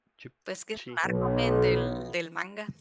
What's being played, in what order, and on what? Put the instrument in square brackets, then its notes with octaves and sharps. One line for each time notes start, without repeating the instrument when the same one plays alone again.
[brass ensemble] B1